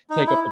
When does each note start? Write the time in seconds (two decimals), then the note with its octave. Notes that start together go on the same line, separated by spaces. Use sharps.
0.10 D#4
0.27 E4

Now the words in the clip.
take up the